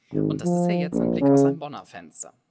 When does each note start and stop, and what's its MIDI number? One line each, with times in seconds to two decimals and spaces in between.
0.12 0.33 32
0.43 0.83 53
0.92 1.19 34
1.21 1.48 49